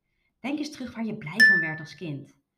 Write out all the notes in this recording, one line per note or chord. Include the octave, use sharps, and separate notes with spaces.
A6